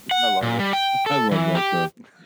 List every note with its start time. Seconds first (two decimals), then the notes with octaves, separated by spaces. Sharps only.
0.11 F#5
0.43 A#2
0.59 G3
0.73 G5
1.06 A4
1.32 E3
1.55 G4